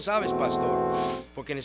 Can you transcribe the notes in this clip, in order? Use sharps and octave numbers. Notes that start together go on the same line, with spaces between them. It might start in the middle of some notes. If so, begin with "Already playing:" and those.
E2 B2 A3 C4 F#4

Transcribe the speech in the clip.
sabes, pastor? Porque en el